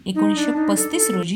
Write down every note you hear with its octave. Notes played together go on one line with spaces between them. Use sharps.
D#4
D4
D#4
A4
A4